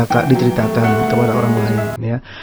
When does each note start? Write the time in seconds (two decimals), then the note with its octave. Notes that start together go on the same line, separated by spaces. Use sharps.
0.10 E3 G5
0.35 F#3
0.59 A3
0.83 A3 F#5
1.08 A3
1.33 G#3
1.57 G#3
1.78 E5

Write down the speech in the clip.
diceritakan, kepada orang lain ya.